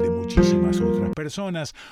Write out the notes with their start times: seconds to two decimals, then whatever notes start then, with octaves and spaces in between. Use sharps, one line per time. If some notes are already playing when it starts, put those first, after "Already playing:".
Already playing: F#3 A#3
0.37 F3 G3
0.80 A#3